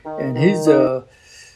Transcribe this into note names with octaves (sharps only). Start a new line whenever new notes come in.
D#3
D#3
D#4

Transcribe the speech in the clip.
and his uh,